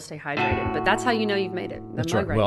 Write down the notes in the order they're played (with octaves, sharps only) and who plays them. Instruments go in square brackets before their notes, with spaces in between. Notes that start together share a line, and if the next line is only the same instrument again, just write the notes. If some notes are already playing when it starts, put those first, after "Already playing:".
[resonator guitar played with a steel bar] A2 F#4 A5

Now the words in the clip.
stay hydrated. But that's how you know you've made it. that's right. right well,